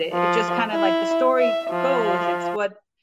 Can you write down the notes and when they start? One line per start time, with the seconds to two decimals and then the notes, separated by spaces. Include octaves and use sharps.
0.13 F3
0.72 E4
1.38 E5
1.70 F3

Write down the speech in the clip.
It, it just kind of like the story goes. It's what